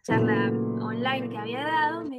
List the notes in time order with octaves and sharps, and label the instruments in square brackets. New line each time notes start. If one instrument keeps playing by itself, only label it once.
[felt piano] A#2 C#3 E3 F#3 A3 B3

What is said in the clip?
charla online que había dado me